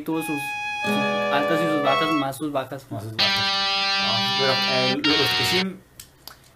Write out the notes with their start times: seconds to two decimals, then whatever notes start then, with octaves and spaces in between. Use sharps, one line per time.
0.14 G#5
0.84 B2 G#3 B3 D5
1.84 E5 C#6
3.20 G3
5.05 F#4 A#4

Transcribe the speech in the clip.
tuvo sus, sus altas y sus bajas, más sus bajas. Más sus bajas. No, pero eh, lo- los que sí.